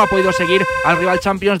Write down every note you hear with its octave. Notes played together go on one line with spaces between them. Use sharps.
C5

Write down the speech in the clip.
ha podido seguir al rival Champions